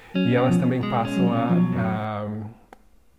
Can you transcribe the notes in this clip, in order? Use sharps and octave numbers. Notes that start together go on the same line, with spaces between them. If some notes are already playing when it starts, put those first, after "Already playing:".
F#3 C#4
B2
F3
B2
G#3
C#4
F#3
B2
F3 F#3
F#2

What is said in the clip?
E elas também passam a, a